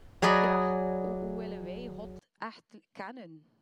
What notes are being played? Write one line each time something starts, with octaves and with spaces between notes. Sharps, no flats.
F#3 G#4 D5 D#5 B5